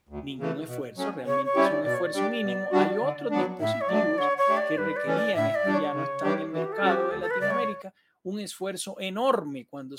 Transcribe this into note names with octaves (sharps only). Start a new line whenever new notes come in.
D2
C#3 E3 A3
B2
F#3 A3 C#4
C#3 C#5
C#5
G3 C#4 E4 G4
D5
B2 D5
C#5
D5
G3 D4 G4
B2
G3 D4 F#4
D3
F#3 B3 D4
A2 E5
C#5
F#3 A3 D4 D5
D3 C#5
C#5
A3 D4 G4
D5
G2 B4
D5
E3 A3 C#4
D5
A2 E5
D5
G3 D4
C#5
C#3
E3 G3 D4 G4
E3 F#4
G4
A4
G3 C#4 F#4
G4
D2 A4
A4
B4
C#3 G3 D5
C#5